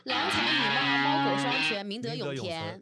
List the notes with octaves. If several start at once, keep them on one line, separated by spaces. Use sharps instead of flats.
G#2
G2
G#2
A#2
C3
C#3
C#3
C#3
D#3